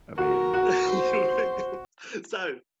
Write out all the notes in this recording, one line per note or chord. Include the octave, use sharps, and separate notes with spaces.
F#4 A#4
F#4
C5